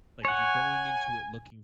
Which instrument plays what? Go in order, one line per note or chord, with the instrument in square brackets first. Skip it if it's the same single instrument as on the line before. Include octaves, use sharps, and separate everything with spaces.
[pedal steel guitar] C#5 F#5 [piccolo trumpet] G#5